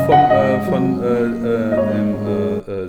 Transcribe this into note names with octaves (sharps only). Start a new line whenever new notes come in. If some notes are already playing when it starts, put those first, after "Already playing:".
Already playing: F#2 C#3 D#5
F#5
G#2 D#5
F#3
A#3
A#3
D#5
G#2 C#5
G#2
G#4